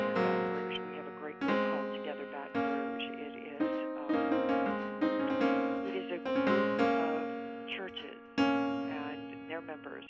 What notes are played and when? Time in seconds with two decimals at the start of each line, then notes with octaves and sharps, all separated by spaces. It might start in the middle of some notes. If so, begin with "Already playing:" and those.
Already playing: G#3 A#3 C4
0.15 F#3 A#3
1.41 C#4
1.48 G#3 C4
2.54 A#3 C#4
3.60 C4 D#4
4.09 D#4
4.13 A#3 C#4
4.31 C4 D#4
4.49 A#3 C#4
4.66 G#3 C4
5.01 C4 D#4
5.19 C#4
5.30 C4
5.40 A#3 C#4
6.25 C4
6.35 C#4
6.47 G#3 C4
6.79 A#3 C#4
8.38 A#3 C#4